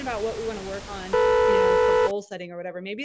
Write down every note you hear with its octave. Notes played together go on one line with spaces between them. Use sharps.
A4 B4